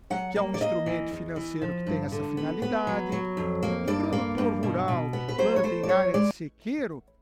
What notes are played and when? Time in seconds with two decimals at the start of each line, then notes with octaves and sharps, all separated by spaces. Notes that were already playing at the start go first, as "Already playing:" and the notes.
0.10 F#3 F#5
0.36 A#3
0.54 D5
0.61 A#3 D#5
0.86 E3
1.11 E2
1.36 E3
1.62 F3
1.87 G2
2.12 D3
2.37 B3
2.62 B3
2.87 F#3
3.12 F#3
3.37 F2
3.63 A#3
3.87 G2 D5
4.13 A#3
4.38 G2
4.63 B2
4.88 B2
5.13 B3
5.28 B4
5.38 F#3 C5
5.56 C#5
5.63 A3 C5
5.83 D5
5.88 F#3 C#5
6.14 G#3 D5